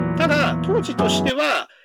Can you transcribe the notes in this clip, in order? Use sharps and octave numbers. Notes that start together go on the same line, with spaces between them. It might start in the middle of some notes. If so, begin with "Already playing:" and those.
Already playing: E2 A#2 F#3 B3
F#2 E3 G#3 B3 E4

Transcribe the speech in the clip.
ただ、当時としては、